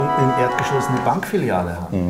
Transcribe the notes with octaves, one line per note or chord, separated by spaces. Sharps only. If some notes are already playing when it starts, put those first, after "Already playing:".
Already playing: B3 E4
B5
B5
A#3 C#4 F#4 B5